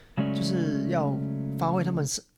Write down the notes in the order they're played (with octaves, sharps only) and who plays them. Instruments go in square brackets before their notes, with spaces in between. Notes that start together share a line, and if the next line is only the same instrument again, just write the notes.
[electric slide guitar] C#3 F#3 G#3 A3 C#4 D5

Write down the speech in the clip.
就是要发挥他们是。